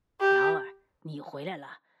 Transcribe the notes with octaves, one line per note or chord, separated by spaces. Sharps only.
G4